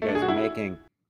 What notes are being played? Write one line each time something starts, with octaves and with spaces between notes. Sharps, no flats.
A3
D4
G#4
F#4
E4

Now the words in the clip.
guys are making.